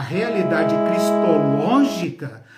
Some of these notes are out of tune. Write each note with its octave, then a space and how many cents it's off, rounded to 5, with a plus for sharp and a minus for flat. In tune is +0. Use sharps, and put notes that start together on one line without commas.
G#3 +0 E4 +0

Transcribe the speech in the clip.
realidade cristológica